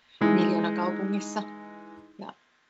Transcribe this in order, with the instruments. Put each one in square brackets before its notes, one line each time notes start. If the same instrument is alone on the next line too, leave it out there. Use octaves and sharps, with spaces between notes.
[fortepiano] E3 G#3 D#4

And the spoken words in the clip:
miljoonakaupungissa. Ja